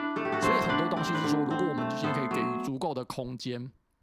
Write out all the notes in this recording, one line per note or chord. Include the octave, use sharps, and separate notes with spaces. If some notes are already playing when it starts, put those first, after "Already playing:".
Already playing: D4 E4 B4
A3 A4
G4
F#4 A4
F#3 A4 C5
C5
D4 B4 D5
C4 D5
C5
B4 D5
D3
C4
A3
B3 A4 C5
F#3